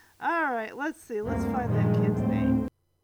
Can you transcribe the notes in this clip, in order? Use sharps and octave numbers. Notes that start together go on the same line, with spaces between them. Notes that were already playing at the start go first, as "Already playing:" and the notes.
D2 G2 C3 A#3
G2 A#2 D#3 F3 G#3
D2 A2 C4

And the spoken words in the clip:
Alright, let's see. Let's find that kid's name.